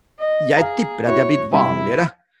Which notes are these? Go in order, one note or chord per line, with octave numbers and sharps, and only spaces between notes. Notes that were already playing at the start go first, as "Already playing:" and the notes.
D#5
G#4 F5 A#5
E4 F#4 C#5
C3 G3 E4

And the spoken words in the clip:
jeg tipper at det har blitt vanligere,